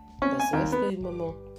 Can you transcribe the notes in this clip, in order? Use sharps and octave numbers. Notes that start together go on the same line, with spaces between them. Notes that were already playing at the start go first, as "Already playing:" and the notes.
C#4
G#5
D#2
B3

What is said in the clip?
da sve što imamo